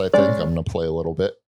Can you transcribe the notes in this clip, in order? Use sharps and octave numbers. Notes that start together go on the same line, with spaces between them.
G#3 C#4 D5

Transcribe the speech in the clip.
I think I'm gonna play a little bit.